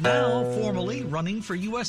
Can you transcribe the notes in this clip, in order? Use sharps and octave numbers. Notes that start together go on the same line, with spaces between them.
B2